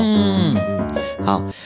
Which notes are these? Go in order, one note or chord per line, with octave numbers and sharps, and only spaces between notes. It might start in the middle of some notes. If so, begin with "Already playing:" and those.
G2
G#2
D#5
D2
C#5
G2